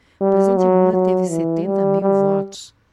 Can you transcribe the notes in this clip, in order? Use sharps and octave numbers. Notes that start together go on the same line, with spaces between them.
G3
F#3
F#3
E3
G3
G3